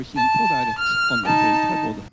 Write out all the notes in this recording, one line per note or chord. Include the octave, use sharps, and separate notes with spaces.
A5
F6
D#4 A5